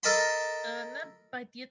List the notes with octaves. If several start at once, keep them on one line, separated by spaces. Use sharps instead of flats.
A4 A#4 D#5 A5 B5 C6